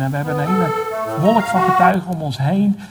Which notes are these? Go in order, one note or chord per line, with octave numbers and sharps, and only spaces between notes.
B3
A4
A3
A2
A#5
F5
F#4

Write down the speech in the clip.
En we hebben een hele wolk van getuigen om ons heen.